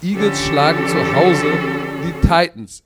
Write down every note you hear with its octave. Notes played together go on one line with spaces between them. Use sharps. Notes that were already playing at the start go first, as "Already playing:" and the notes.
D3 F3 C#4 G4 A4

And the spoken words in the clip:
Eagles schlagen zu Hause die Titans.